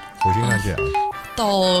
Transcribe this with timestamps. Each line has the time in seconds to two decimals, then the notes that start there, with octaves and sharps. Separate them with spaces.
0.21 A5
0.51 A6
0.78 G4
0.94 G#5